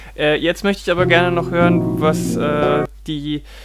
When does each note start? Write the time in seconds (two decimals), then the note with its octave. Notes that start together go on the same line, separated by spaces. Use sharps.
0.98 C3 F3 F4 F#4
1.60 A#2 F3 C4 D#4 E4 F#4
2.03 F3
2.25 A#3 C4
2.62 F#4 C5 D#5 F#5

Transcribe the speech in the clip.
Äh, jetzt möchte ich aber gerne noch hören, was äh, die